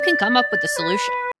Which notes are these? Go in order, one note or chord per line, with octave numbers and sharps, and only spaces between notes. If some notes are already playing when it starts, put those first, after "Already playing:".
Already playing: D5
D5
B4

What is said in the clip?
can come up with a solution